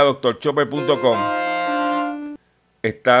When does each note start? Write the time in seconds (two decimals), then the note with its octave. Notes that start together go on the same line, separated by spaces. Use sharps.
0.75 F4 C5
1.12 D#4 C5 F5 C6
1.66 D4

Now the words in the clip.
doctorchopper.com está